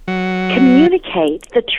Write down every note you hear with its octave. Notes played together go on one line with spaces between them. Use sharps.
F#3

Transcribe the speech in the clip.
communicate the